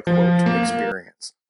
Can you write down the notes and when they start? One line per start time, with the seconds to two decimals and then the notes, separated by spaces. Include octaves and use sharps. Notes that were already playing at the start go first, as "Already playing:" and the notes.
0.07 F3
0.46 A#3